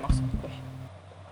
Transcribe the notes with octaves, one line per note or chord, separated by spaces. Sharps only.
C3
C3